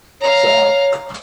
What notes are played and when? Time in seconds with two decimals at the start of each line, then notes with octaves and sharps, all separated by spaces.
0.21 C#5 F5 A#5